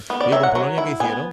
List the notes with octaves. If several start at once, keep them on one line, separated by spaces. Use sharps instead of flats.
B3
D5
F#3 E5
F#5
F#3 F#5
E4
B3 G#5